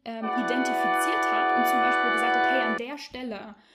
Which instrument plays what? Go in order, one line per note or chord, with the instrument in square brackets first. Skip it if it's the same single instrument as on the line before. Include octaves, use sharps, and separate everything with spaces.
[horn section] E4 F#4 G#4 B4 D5 F#5